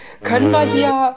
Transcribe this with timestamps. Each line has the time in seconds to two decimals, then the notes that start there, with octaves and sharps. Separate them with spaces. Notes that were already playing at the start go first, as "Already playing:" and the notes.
0.20 G#2
0.56 A#4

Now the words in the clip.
können wir hier